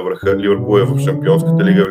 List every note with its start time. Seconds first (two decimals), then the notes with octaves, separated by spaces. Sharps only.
0.23 G2
0.57 B2
0.79 C#3
1.03 D3
1.26 E3
1.42 E3
1.60 F#3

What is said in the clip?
върха. Ливърпул е в Шампионската лига,